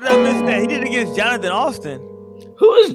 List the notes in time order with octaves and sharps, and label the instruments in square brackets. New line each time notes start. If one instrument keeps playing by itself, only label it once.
[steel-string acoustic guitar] G2 G#3 A#3 B4